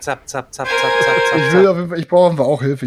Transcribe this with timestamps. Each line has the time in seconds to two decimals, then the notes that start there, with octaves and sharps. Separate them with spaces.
0.65 A#4 C5 G#5